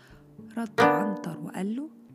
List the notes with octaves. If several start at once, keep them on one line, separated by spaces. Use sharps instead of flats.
A#3 B3 D4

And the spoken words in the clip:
رد عنتر وقال له